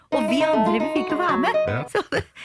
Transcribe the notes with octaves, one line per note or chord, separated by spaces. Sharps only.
D#4
E4
D#4
A3
F4
D#4
F#4
G#3
F#3
D#5
B3